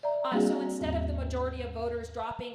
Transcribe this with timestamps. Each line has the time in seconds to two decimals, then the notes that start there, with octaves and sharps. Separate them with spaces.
0.03 D5 E5 A#5
0.32 G3 A#3 C4 D4 F#4 G#4
0.81 D#2 G#2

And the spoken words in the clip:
Uh, so instead of the majority of voters dropping